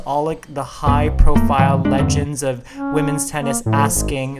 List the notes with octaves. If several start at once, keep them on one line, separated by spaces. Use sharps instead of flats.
C2 G2 B3
C2
F2 A3 A#3
G#2 C#3 E3 F#3
D1 G#3 D4
E2 G2 D3 C4
C#4
A#3
A2 F3
G#1 G#3